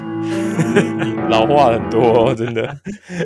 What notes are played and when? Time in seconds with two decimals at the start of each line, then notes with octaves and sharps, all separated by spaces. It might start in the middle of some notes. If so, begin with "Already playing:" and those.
Already playing: A2 E3
0.31 G3
0.43 A3
0.55 A2 E3 A#3
0.70 A3
1.01 A3
1.17 E2 C#3 F3 G3
1.79 E2 E3 A3
1.95 A3
2.12 G3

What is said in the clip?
你你老化很多，真的。